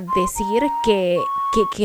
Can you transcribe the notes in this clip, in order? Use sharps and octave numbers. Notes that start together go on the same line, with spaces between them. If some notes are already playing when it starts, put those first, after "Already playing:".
C6
A#5
C#6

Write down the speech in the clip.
decir que que,